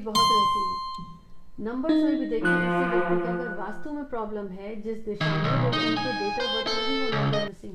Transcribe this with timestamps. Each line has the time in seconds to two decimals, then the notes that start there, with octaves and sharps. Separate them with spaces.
0.15 C6
1.89 D#4
2.45 F3 F#6
5.21 D#3
5.44 B1
5.73 D#4
5.97 G#5
6.40 C5
6.67 A4
7.12 C#2
7.33 D#5